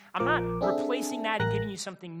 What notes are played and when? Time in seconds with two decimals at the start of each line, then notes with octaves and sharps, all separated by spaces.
0.20 A#1 F3 A#4 D6
0.61 C4 D4 G#4 A4 E5
1.40 A1 A#4 F#6 A#6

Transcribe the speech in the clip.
I'm not replacing that and giving you something